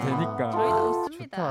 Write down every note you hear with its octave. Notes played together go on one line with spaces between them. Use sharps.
B3
F4 A4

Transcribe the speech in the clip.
되니까. 저희도. 웃습니다.